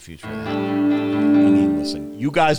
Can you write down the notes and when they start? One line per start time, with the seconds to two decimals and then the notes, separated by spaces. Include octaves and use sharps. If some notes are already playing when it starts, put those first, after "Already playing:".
0.23 A2
0.46 G3 D4 A4
0.68 A2
0.90 G3 D4 A4
1.12 A2
1.34 G3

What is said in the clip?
future of that. Yeah, I mean, listen, you guys